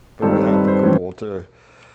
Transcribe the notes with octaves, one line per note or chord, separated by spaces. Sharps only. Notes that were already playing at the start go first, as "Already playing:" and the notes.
G2 D#3 G3 C4 A4
B4
C5
A2 E3 C#4